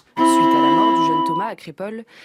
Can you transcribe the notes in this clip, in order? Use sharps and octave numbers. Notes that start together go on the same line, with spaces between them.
C4 E4 B5